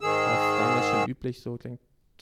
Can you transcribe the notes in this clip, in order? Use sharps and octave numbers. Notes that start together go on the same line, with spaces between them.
G#2 D#3 G#4 E6